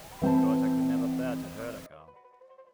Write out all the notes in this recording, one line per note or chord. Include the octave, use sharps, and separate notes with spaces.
E3 C4 C5 A5